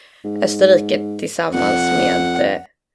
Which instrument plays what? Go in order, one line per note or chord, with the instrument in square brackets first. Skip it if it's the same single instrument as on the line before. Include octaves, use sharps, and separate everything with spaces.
[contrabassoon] G#2
[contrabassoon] F2 [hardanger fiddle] F#5